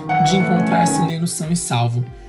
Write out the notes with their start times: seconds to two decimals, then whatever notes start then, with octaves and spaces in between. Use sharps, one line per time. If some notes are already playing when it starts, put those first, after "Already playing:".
Already playing: D#3
0.09 E3 F#5
0.25 E3
0.40 A3
0.56 C#4
0.72 C#4 G#5
0.87 D#3